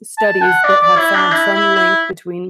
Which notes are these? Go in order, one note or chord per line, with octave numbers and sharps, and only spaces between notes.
A5
F#5
D5
D5
E4
D4
E4
E4
E4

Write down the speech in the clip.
studies that have found some link between